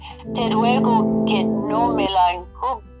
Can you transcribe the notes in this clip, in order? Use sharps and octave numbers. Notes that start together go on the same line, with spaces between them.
E2 C3 E3 A3
F#2 C#3 F#3 B3 D4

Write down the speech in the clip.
Te ruego que no me la encu-